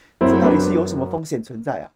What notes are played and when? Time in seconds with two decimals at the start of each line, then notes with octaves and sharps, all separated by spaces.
0.21 F#2 C4 E4
0.39 C4
0.43 B3 D4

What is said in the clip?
这到底是有什么风险存在啊？